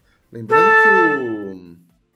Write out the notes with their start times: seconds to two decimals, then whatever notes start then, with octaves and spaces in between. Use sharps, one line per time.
0.49 A4